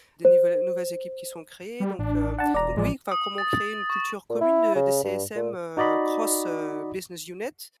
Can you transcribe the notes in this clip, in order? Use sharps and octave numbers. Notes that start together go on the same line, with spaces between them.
C5
G3
A1 D4
F#5 A5
E1 D5 A#5
A1 F3 G#3 D5
D#6
A6
A6
C#6
A#2
E4
C#3
G2
A#2
D#4 F#4 D5 D#5 B5